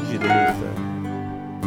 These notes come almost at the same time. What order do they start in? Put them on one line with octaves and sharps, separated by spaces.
F4 G#4 A#4 F#5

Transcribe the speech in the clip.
direita